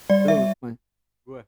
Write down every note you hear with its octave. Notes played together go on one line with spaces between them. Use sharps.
G3 D5
E5
G3